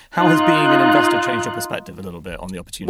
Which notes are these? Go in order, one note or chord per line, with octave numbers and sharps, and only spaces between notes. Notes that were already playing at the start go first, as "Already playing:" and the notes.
D#4 F4 F#6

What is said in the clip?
How has being an investor changed your perspective a little bit on the opportunity?